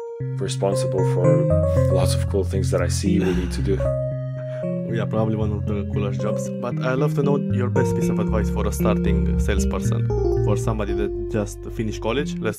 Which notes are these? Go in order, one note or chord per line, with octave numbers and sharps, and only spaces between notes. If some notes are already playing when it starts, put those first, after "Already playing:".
Already playing: A#4
C3
C3
C3 C5
C3 A#4
D#3 C5
F2 D#5
C#5
C3 C5
C#5
F2
F2
C3
F2
F3
C2
C3
C#5
C3 D#5
C3
C3
F3 C#5
C3
C3
F2
G#3
C3
G3 C5
C#5
C5
G3
D#3
D#3
G3
G#2
F3 A#4
F3
C#2
C#2
F3
C#2
A#1
G3
A#2
A#1 G#4
G4
F4
A#2 G4
A#1
G1 F4
G1
G1
G1
G1
F3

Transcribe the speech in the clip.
responsible for lots of cool things that I see we need to do. yeah, probably one of the coolest jobs. But I love to know your best piece of advice for a starting salesperson, for somebody that just finished college, let's